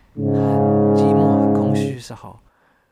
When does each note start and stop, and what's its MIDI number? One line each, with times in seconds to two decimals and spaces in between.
0.18 1.89 44
0.18 1.89 49